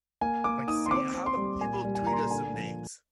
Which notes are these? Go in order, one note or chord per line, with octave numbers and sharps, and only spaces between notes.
A#3 G#5
A#3 D6
D#4 D#6
C6
C4 D6
C4
C6
G3
A#2 G#5
G3
G#5
A#2 A#5
C6
D3 G#5
F3